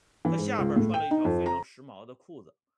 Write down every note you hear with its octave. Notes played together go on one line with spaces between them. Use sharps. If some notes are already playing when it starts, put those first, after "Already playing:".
E3
G#2
C#2
A2
G5
D#4
F2
A#5